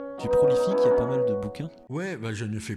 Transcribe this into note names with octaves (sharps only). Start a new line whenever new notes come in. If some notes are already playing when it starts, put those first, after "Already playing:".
Already playing: C#4
F#3 B3 D#4
D#4
G#2 C#4
D#4
F#3 B3 C#4 E4
D#4 F#4
C#4
B2 D#4